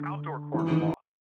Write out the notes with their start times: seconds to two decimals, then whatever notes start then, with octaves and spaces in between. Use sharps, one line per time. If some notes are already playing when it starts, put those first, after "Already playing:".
Already playing: D3
0.54 E3
0.70 D#3